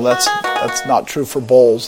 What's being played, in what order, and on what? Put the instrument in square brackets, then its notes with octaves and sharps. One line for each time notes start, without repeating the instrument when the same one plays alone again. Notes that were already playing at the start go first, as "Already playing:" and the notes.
Already playing: [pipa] F3 A#3
F#4
G#4
B2 A#3 F#4
G#4
F#4